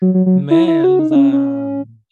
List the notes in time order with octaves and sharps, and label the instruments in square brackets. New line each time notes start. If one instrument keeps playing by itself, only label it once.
[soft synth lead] F#3
F#3
F#3
E4
E4
F#4
D#4
D#4
C#4
C#4